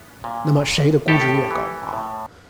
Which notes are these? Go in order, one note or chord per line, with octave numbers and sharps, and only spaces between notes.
A#2
A2 G4 A4
E3
A2